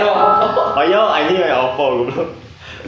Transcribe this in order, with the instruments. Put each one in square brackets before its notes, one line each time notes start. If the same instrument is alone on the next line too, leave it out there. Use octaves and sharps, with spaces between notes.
[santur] G#4 E6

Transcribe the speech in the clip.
Yo, Oh, yo, ini ya Oppo goblok.